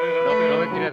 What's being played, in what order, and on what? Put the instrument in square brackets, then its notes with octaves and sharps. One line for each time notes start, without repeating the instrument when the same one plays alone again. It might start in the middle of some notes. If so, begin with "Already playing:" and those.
Already playing: [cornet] B4
[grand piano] A3
F#3